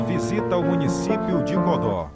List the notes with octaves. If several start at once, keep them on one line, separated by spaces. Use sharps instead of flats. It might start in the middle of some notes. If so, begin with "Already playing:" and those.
Already playing: A#2 A3
F4
A#4
C#4
F3
A3
D4
F3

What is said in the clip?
visita o município de Codó.